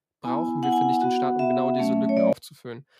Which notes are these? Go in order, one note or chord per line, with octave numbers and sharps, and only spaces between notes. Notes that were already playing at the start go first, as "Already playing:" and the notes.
B3 E4 G#5
B3 E4 F#5
G#5
F#5
B3 F#4
B3 F#4 E5
F#3 A3 C#4
C#5
F#3 A3 D5